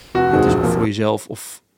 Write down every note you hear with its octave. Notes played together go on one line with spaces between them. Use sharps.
F1 F#4
D#2 D#3 G#3 C4
A#1
A#2 F3 A#3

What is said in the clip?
ja, het is of voor jezelf of,